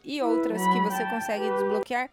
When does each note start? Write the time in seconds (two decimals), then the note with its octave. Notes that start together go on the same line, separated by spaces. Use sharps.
0.22 E4 B4
0.53 F#3 B5
0.92 G5 A5
1.36 G4 B4